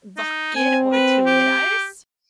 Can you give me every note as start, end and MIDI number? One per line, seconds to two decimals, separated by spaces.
0.17 0.52 63
0.56 1.60 60
0.56 0.78 80
0.92 1.17 71
1.27 1.86 67